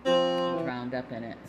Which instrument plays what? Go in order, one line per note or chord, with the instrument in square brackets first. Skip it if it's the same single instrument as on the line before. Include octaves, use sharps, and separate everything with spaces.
[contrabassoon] F3 [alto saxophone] C4
[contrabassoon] E3